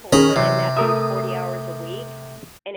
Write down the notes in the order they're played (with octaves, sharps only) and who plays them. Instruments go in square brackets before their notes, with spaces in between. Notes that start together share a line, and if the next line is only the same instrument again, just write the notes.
[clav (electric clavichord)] D#3 [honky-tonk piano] C#4 G#4 [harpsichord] D#5 A#5 B5
[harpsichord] C3 [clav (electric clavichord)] E3 F#3 [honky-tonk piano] C7
[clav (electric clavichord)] A3 A#4 E5 [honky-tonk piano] D#6